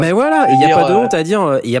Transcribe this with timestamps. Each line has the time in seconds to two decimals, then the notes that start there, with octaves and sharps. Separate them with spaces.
0.24 G5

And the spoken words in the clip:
Mais voilà, il y a dire, pas de euh, honte à dire, il y a